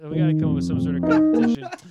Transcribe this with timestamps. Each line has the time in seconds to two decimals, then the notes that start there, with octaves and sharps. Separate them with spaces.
0.11 D#3
0.42 F2
0.72 F2
1.03 D#4
1.33 A#3